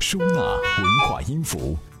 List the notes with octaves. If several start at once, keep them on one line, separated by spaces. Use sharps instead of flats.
B4
F#4
D6
G#5